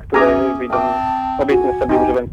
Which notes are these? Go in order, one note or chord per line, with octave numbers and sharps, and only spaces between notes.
C#4 G#4 E5 G#5 A#5 D6 D#6
C4 E5 A5 D6
F#4 G#5
D#4 G4 G#5